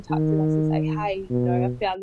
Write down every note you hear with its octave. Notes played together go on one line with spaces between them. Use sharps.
D#3
B2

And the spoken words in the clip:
touch with us and say hey you know i found